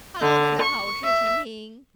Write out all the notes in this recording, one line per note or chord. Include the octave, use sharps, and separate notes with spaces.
D3
C#6
E5